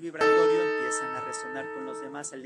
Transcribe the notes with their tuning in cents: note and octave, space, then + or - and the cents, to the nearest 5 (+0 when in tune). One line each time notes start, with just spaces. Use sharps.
D#4 +0 A4 +0